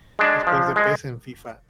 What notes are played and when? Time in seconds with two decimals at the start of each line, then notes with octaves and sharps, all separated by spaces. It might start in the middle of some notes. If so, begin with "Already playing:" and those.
0.19 G#3 D4
0.47 F3
0.76 G#3